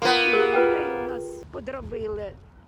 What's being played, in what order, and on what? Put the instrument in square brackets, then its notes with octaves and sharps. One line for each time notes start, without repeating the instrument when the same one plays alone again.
[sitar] A#3 B3 [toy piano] F4 C6
[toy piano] G4 G#4 A#4
F4 B4 G5